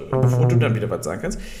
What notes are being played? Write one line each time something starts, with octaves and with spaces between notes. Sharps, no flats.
C3
B2
B2
B2
A#2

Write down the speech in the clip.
bevor du dann wieder was sagen kannst,